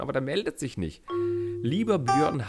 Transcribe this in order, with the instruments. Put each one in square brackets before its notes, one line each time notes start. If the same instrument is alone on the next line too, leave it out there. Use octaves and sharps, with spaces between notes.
[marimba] G#2 F4 C#6
[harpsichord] G4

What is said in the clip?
aber der meldet sich nicht. Lieber Björn